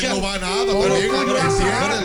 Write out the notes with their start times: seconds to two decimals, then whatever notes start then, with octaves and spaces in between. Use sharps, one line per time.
0.47 G4
1.09 C5 D5 C#6
1.40 A2 G4